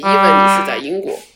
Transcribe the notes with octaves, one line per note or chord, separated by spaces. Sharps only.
G3